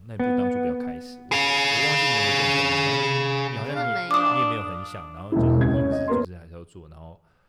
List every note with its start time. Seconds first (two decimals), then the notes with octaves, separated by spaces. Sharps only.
0.20 B3
1.32 G#4 F5
3.76 F5
4.11 D4 D6 D#6
5.32 E1 E4
5.57 C#2 C3 G#6
5.73 C#4
5.92 D#5
6.08 B3 A#4 C6